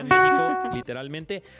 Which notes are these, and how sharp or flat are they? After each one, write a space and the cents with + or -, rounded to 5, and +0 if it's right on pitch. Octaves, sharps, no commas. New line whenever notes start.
F#4 +5